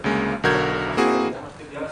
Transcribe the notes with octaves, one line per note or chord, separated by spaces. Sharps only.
D2 C#3 G#3 A#3
B1 D3 F#4 A#4 G6 G#6
A#3 C4 E4 F#4 G#4